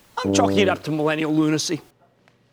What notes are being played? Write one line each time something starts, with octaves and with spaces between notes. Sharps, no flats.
G2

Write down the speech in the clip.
I'm chalking it up to millennial lunacy.